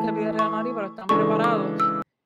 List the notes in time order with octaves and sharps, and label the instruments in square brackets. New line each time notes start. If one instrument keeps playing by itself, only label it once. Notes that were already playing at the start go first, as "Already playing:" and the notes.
Already playing: [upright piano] E3 A3 E4 G#4 [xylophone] A5
[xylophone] C#6
[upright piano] C#3 E3 G#3 D4 A4 [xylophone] C#6
[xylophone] D6
E6